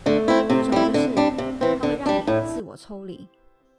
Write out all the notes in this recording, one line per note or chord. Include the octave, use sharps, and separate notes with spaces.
D3 A3
C4 E4
C3 C4
G3 E4
D3
G3 D4
C3
E3 C4
D3
G3 D4
A2 E4